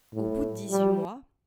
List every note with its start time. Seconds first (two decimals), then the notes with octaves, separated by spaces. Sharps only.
0.14 A2
0.70 G3